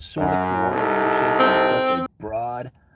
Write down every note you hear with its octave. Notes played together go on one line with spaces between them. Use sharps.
F#2
C2 D#4 A4
C4